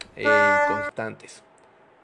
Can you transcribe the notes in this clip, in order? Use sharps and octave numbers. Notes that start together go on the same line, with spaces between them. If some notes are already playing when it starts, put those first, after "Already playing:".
D4